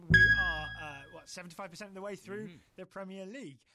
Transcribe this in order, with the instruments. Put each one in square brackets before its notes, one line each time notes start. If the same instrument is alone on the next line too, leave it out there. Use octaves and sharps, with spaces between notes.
[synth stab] A1 G#6